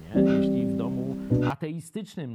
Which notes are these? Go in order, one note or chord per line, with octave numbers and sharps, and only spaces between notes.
E3 G3 C4 G4 D5
B2 B3 D4